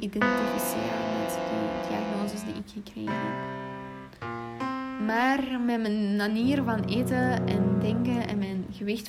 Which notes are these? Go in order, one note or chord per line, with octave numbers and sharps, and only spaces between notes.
F#2 E3 F3 B3
C3 G3
A#2
C4 C6
F#2 B2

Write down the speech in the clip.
identificeren met die diagnoses die ik gekregen heb. Maar met mijn manier van eten en denken en mijn gewicht